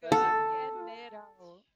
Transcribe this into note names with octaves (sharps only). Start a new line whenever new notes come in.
A4